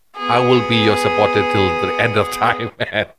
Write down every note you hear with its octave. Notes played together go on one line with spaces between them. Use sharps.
B3 G#4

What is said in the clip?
I will be your supporter till the end of time, man.